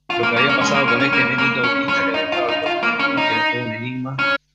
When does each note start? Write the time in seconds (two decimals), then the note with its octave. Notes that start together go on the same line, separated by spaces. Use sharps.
0.10 F4
0.23 A#3
0.37 A#3
0.49 C#4
0.62 G#3
0.75 A#3
0.88 C#4
1.00 C#4
1.13 A#3
1.38 A#3
1.64 C#4
1.89 C#4
2.14 D#4
2.32 F4
2.49 D#4
2.66 F4
2.83 A#3
2.99 C#4
3.17 D#4
4.19 C#4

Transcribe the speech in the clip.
lo que había pasado con este nenito autista que había entrado al colegio, que era todo un enigma